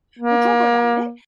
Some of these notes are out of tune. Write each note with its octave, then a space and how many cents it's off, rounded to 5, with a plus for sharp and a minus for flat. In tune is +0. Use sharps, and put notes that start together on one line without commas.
A#3 +30